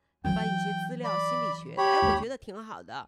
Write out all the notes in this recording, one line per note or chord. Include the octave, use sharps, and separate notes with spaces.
E3 F#3 G5
D5 B5
G4 C#5 B5
D#2